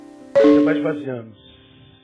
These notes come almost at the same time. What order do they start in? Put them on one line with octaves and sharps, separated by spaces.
C#5 A4 D4